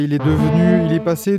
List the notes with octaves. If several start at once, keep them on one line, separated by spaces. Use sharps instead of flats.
C3
E2
A3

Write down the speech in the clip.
il est devenu, il est passé